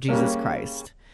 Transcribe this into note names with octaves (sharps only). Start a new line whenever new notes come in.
C#3 G3 A#3 C#4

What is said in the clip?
Jesus Christ